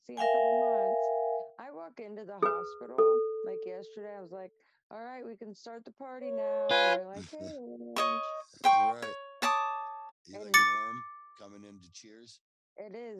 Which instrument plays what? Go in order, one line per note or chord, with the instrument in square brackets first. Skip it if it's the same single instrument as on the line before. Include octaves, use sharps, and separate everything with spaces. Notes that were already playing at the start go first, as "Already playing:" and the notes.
[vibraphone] A#4 E5 F5 G5 G#5
[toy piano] G#4 B4
A4
[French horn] C#5
[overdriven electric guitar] F4 [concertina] B4 G#5
[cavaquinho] C#5 D#5 C#6
C5 G5 C#6
C#5
C#5 A5 D6 D#6
[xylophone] D6 A6 C#7